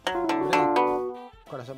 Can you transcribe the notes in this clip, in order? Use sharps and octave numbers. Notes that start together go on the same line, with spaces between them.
F#3
F4
D3 E4
F#4
D3 F#4
F4
B3 F#4